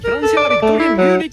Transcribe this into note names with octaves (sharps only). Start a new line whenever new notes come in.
A#4
A4
D5
D5
A3
E4
F#3